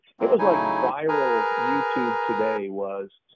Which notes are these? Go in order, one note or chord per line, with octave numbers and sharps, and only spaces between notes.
E3 F#3 G#3 A#3 C4
C#3 F#3 A3 D#4 E4 G#5
G#4 A#4 B4 G#5 A#5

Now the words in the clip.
it was like viral YouTube today was